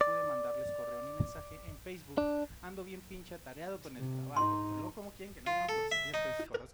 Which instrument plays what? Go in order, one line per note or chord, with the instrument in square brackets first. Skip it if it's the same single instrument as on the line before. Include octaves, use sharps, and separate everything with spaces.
[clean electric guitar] D5
D4
[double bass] C3
[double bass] G#2 D#4 [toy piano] C6
[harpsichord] F4
A4
E5
D#4